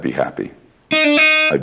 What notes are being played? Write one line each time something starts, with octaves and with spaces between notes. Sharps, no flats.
D#4
D4
D#4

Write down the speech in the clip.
be happy. I'd